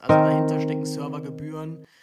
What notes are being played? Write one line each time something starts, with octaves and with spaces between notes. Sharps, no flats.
D#3 C4 A#4